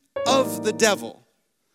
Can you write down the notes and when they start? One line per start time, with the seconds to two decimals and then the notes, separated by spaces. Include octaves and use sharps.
0.16 C#5
0.25 A2 E3 G3 A#3 D#4 D5